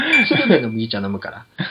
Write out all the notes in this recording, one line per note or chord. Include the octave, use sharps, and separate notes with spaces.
D7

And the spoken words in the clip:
鶴瓶の麦茶飲むから。